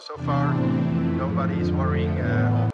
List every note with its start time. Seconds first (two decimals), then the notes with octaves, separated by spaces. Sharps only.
0.13 E2 C3 E3 D4
0.46 A2 E3 C4
0.80 F2 E3 A3
1.13 G#2 F3
1.47 F2 D3 F3
1.79 F2 D3 F3 A3
2.12 A2 E3 B3